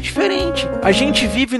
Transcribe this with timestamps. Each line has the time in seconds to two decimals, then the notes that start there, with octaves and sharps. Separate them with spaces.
0.16 C#4
0.35 C#4
0.54 C4
0.72 A#3
0.91 G#3
1.11 G#3